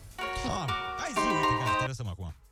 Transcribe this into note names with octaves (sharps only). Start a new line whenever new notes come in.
F#4 A#4 C#5
F#4 A#4 D6
D#4 G4 C5 C6
B5
A#5 C6
D#4 G4 C5 D#5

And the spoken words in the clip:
ah, Hai zi, uite, gata, te lăsăm acum